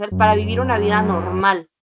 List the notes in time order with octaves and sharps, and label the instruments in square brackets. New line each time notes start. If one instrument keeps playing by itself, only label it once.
[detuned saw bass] F#2